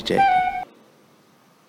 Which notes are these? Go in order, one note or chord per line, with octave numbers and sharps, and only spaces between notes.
G5
F#5